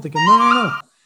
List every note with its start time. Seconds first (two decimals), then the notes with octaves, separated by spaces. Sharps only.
0.15 A#5
0.26 C6
0.39 D6
0.51 F6